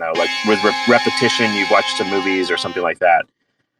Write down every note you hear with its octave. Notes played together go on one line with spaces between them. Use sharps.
C4 G#5 G#6 C#7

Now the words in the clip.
know, like with re- repetition, you've watched some movies or something like that